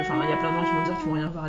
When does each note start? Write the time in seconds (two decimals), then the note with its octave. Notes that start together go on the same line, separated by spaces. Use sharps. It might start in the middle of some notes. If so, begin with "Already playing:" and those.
Already playing: F#4
0.12 D#4
0.20 E4
0.61 E4
0.89 E4
1.02 D#4